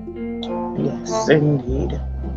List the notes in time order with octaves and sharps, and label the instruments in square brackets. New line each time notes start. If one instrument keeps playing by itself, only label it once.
[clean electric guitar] A#3
[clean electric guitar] A#2 [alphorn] F3
[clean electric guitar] F3
[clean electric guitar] C3 [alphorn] A3
[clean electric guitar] C3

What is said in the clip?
Yes, indeed.